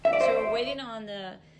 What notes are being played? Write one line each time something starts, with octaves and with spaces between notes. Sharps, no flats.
E5
D5
C5